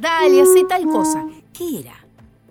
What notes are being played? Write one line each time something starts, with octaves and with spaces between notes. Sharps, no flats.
F#4
D#4